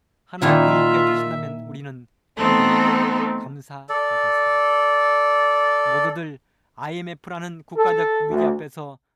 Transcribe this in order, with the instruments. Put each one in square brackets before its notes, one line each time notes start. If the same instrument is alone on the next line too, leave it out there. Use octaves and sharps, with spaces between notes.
[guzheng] A#2 D#3 E4 [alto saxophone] F4 [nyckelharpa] E5
[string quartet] E3 A3 B3 C4 D#4 A4
[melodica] A4 D5
[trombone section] A4
D2